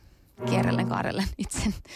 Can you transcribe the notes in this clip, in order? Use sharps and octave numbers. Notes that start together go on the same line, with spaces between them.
B2 G3 A#3